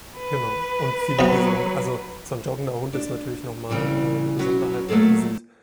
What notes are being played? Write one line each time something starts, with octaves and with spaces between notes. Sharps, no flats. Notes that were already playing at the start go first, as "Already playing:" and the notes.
B4
C3 F#3 B3
D4
C#3 E3 G3 C4
F#3 C#4 F#4 B4
F#3 A3 A#3 G#4 A4